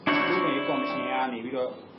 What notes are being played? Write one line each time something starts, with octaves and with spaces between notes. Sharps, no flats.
D4 E4 F#4 C5 C#5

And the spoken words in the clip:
လူ့အခွင့်အရေးကော်မရှင်ကနေပြီးတော့